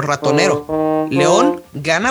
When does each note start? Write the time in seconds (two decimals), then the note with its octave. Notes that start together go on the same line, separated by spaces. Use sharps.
0.22 D3
0.69 D#3
1.16 F3